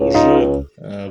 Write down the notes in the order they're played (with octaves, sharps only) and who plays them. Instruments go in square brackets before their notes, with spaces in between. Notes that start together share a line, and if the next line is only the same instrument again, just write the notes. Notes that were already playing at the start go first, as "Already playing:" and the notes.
Already playing: [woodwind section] C#2
[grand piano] D#4 F4